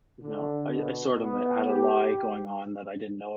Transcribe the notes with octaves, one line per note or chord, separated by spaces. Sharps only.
D3
B2
B3
G4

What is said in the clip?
you know, I, I sort of had a lie going on that I didn't know